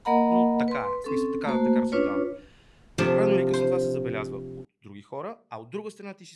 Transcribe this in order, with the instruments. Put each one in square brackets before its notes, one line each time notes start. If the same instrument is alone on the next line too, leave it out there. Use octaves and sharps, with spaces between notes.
[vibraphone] A#3 A#4 D#5 F#5 A#5 B5
B4 C6
C4 C#4 A4
A3 A#3 F#4 C5
C#4 D4 F4 B4 C#5
[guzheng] C3 F3 A3 D4
C5